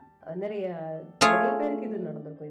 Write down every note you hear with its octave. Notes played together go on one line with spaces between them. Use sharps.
A3 F4 G#4 C#5